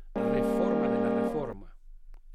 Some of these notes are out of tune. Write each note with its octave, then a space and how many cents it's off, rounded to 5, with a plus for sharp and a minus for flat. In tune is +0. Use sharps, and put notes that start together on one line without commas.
G3 +40 A#3 +0 C#4 -20